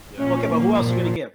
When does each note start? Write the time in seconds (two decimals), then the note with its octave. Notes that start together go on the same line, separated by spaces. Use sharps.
0.18 A#2 F3 C#4
0.47 A#3
0.76 A#2 F3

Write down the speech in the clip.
Yeah, okay. But who else are you going to give?